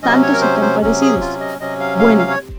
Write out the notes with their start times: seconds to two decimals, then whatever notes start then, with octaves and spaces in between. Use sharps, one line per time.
0.03 C3 F#3 C#4 D#5
0.22 C#5
0.32 A#4
0.41 C5
0.62 C5
0.81 C3 F#3 C#4
1.01 G#4
1.21 F4
1.40 D#5
1.60 C3 F#3 C#4 D#5
1.80 F5
1.99 F5
2.19 F5
2.30 C#5